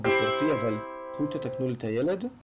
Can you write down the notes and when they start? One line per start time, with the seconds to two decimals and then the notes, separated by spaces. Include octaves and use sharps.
0.04 C4 E4 G4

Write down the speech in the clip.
ביקורתי, אבל קחו תתקנו לי את הילד,